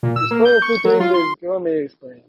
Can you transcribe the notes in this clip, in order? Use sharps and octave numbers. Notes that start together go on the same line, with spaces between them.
A#2
E6
A#3
G6
C#6
F#3
F4
C6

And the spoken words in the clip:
Espanha eu fui três vezes, que eu amei a Espanha.